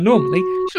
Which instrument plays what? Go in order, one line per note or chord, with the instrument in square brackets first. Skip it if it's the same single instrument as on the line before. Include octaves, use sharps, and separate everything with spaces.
[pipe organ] F#4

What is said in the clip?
normally, she